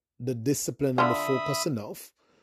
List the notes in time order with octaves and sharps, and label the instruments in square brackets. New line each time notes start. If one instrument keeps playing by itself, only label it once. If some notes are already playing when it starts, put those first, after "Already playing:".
[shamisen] D3 F4 [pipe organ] E5 B5 D#6